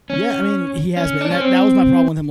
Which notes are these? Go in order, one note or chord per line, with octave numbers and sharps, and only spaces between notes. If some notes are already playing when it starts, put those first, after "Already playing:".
C#4
C#4
D4
C#4
C4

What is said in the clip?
Yeah, I mean he has been. That that was my problem with him.